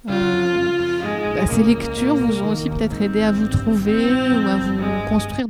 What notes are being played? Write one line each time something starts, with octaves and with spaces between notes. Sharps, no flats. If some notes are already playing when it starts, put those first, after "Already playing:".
C#3 F4
F2
C#3
F2
G#2 G#3
A#1
C#3 A#3
C#2
A#2
C2
D#3
D#2
G#2 C4
G#1
G2
G#1
G#2 C4
A#1
F2
G1
G2 G#3
G1